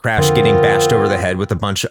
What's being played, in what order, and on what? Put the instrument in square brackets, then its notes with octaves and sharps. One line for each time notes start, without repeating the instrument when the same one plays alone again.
[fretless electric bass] F2 D3 [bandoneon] B3 C4 F4 [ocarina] A#4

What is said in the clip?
Crash getting bashed over the head with a bunch